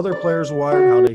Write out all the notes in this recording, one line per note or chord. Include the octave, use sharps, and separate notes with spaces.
D5
F#4